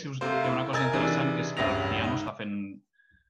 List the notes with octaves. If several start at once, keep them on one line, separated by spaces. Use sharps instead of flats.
C3 A3 A#3 C5
E4
A#4 D#5 G#5 E6 G#6 A6
C3 E3 D4 D#4 G#4
E1 C#2 G2 E5 A#6 F7
D#4